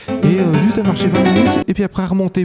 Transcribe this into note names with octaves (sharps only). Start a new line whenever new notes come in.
A3 C4
G3
G3 B3
F#3 A3
G3
B2 G3
G3
C4 E4
D4 F#4
C4 E4
D4 F#4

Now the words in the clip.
Et euh, juste elle marchait 20 minutes et puis après elle remontait.